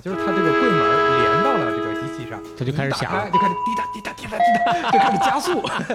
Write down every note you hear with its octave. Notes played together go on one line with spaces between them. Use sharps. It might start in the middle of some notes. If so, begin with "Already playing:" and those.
E4 G#4
G#4
B5
F5
G5